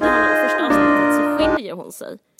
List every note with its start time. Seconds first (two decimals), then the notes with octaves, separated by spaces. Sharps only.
0.01 D#4 F4 G#4 C5 D#5
0.70 D4 F4 A#4 D#5
1.39 G#3 D4 D#4 G4